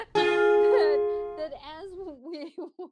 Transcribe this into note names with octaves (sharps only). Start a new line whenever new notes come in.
F4 G#4